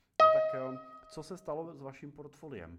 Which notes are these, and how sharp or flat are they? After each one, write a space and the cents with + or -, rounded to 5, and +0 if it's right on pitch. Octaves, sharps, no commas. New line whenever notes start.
D#5 +25